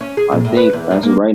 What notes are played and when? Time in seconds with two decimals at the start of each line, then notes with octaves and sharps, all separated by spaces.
0.01 C#4
0.17 G#4
0.32 A#2
0.45 A2
0.57 B4
0.73 E2
0.91 F#2
1.03 A#3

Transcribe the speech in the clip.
I think as of right